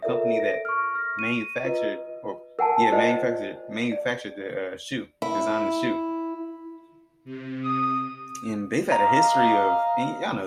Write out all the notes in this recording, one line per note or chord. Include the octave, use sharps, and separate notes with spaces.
F4 A4 A#4 D5 E5
A#6 D7
C#6 F6
F6 A#6
D#7
F4 B4 D#5
A#4 F#5 G#5 A5
F4 C5 D5 D#5
D5
E4
C3
D#6
A#3 D#5 F5 A#5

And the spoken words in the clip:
company that manufactured or yeah, manufactured manufactured the uh, shoe, designed the shoe. And they've had a history of, and y'all know